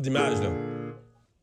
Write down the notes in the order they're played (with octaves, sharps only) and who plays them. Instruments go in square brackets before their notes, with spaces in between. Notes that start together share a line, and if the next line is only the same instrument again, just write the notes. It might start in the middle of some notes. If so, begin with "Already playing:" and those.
[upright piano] A#2 D3 G#4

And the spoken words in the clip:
d'image, là.